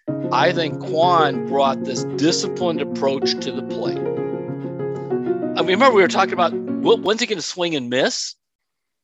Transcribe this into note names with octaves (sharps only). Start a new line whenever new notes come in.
C#3 D#4
F3
C#3
F3
C#3
F#3
C#3 G#4
F#3 A#4
A#2 G#4
F3
A#2
F3
C#3 G#4
F#3
C#3 A#4
F#3 G#4
A#2
F3
A#2
F3
A#2 F#4
F3
A#2
F3
C#3 F4
G#4
F3 A#4
C#3 G#4
F3
C#3
F3
C#3 G#4
F3 G#4
B2 F#4
F#3 F4
B2 D#4
F#3
A#2
F#3
A#2
F#3
A#2
F#3
A#2 C#4
F#3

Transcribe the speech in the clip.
I think Kwan brought this disciplined approach to the plate. I mean, remember we were talking about when's he going to swing and miss?